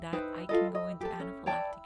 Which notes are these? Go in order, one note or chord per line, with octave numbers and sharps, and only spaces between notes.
D#4 B4 C5 G5
F4 A4 D#5
D#5
G4 A4 A5
C#4
C#5 D5 G5 A5